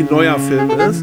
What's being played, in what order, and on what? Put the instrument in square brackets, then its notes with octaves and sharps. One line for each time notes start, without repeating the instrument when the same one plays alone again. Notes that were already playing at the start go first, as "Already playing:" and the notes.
Already playing: [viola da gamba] C#3
[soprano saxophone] G#4
A4
G#4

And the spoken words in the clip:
ein neuer Film ist.